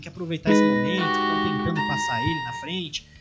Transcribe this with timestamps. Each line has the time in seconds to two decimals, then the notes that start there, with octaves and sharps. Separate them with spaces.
0.47 G#3 D#4 B4 A#6
0.97 F#4 G4
1.76 A#5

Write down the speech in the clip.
que aproveitar esse momento, que estão tentando passar ele na frente,